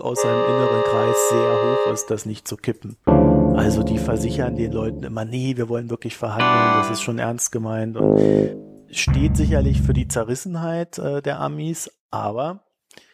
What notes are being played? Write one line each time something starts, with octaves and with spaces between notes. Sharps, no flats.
G#4 C5 D5 A#5
D2 C#3 E3 F3 D4
G3 D4 E4 B4 F#5 C6 D6
G#1
F#1 C#2 B2